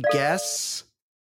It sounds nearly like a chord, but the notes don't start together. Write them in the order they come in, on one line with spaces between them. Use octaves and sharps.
D5 F5 A4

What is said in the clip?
guess